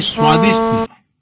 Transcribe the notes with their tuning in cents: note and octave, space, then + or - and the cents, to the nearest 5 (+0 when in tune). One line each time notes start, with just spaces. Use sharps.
A3 +45